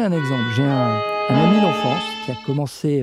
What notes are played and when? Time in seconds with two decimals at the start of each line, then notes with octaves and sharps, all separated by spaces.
0.10 F#4 B4
0.69 G#4 D#5
1.34 A3 A#3 D4 A4